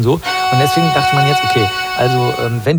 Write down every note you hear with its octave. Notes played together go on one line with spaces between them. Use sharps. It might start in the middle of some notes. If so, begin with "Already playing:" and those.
F#4 F#5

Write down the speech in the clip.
so. Und deswegen dachte man jetzt, okay, also ähm, wenn